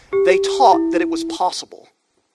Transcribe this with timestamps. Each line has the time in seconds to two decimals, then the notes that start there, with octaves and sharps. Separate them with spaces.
0.13 G4
0.73 E4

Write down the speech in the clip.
they taught that it was possible